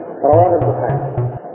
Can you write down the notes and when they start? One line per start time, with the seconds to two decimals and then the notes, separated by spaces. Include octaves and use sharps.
0.33 A2
0.61 B2
0.89 C#3
1.17 B2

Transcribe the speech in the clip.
رواه البخاري.